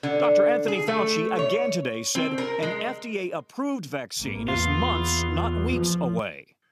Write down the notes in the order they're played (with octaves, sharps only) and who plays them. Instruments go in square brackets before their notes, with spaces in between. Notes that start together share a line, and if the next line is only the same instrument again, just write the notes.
[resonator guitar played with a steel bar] D3
G#4
A3
C#5
C4
A#4
G#3
[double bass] G#1 A#3
[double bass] E2 [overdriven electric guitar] F4
[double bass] F3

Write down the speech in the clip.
Dr. Anthony Fauci again today said an FDA approved vaccine is months, not weeks away.